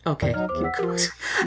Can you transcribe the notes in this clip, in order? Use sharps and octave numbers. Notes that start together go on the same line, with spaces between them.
F2 A2 D#3 D5
F#3 D#4 C#5 F6
E2 C5 D6
F#5 E6 B6
F3 F4 G4 A#4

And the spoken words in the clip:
Okay, keep going.